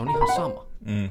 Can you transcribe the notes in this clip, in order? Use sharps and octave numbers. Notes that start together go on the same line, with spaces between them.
A#5
A#4
B5
F#5
C5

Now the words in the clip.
on ihan sama. Mm.